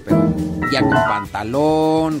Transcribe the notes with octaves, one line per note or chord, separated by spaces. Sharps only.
G#2 E3 A#3 E4
F1 D#2
E6 A#6 B6
D#2 A2 C#3 A5
E5 F#5 A5 B5 C6 F#6
B5 D#6 F6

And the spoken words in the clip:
pero ya con pantalón,